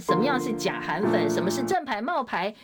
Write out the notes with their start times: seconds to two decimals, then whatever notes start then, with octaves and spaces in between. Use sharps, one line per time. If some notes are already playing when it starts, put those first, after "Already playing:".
0.09 D3 F3 A#3 C6
1.03 A#2 F3 A3 D4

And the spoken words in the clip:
什么样是假韩粉？什么是正牌冒牌？